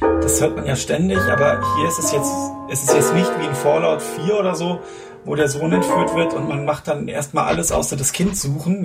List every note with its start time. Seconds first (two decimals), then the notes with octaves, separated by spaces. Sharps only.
0.02 E4 G#4 A4 C5 D5
1.15 G1 G#3 C#5 D6 G#6
1.63 C6
2.03 D4 D#5 E5
2.17 C#4 C#5 G#5
2.87 A#3 F4 G4 A4 B4 D#5
5.39 F#6
5.72 C#4 A4 A#4 C5 B5
5.88 D#4 C#5 A5 A#5 C6
6.07 E4
6.51 D7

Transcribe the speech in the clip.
das hört man ja ständig, aber hier ist es jetzt es ist jetzt nicht wie in Fallout 4 oder so, wo der Sohn entführt wird und man macht dann erstmal alles außer das Kind suchen,